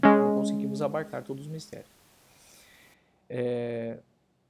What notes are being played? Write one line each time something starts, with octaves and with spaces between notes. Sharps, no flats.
G#3 C#4